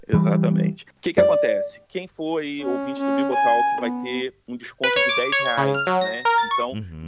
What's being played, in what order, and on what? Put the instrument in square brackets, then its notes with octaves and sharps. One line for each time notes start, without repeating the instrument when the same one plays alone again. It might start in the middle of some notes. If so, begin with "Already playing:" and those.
[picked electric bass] E3 G3
[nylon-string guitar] D5
[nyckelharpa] C#4
C#4
G#5
B3
[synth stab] B4
C#5
D6
C#5
G#6
C#3
F6
F#3
A#6
A#4
A6
C#6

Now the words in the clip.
Exatamente. O que, que acontece? Quem foi ouvinte do Bibotalk vai ter um desconto de 10 reais, né? Então, uhum.